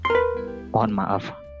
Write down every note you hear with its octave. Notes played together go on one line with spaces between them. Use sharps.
A#4 B4 C6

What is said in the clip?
mohon maaf.